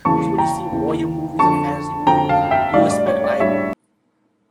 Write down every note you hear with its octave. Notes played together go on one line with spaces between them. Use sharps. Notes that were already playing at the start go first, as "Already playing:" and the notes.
E2 C#3 E3 A#3 E4 A5 C#6
G5 A#5
E2 C#3 E3 A#3 E4
F2 D3 F3 A5 C#6
F2 D3 F3 G5 A#5
F5 A5
E5 G5
A2 G3 D4 D5 F5
D5
C#5
D5
A2 G3 D4 C#5 E5